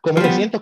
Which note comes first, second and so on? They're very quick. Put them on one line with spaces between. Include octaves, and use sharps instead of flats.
F3 G3 B3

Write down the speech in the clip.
¿Cómo me siento?